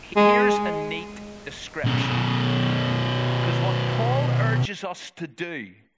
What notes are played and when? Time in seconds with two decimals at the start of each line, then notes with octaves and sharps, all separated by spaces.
0.16 G#3
1.84 B2 C#4